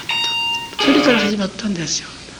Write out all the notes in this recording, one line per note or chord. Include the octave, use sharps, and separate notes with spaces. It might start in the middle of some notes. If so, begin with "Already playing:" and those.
A#5
D4 G#4
D3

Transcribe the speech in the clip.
た。それから始まったんですよ。